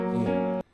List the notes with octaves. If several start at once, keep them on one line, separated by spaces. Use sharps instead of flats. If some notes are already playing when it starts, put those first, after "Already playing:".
Already playing: F#3 A#3
A#3 C#4